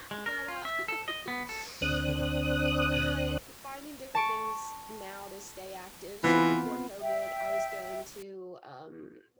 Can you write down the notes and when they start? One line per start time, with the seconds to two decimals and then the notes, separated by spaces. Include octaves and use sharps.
0.11 G#3
0.26 A#4
0.48 F4
0.65 E5
0.88 A4
1.08 D#5
1.28 B3
1.49 A4
1.82 D2 C4 D4 D#6 F#6
4.15 A5 C#6 D7
6.24 E3 B3 C4 F4
7.01 E5 G5